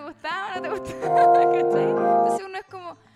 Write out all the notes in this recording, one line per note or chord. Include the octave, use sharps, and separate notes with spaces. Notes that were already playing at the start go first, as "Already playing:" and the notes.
C6
C3
D#3 F4 F#5
C3 D#3 G#3
A#3 G4 G#4